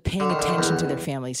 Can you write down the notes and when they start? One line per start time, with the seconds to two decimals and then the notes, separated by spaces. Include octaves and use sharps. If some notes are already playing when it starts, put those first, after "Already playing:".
0.20 D3
0.30 D#3
0.39 D3
0.49 D#3
0.58 E2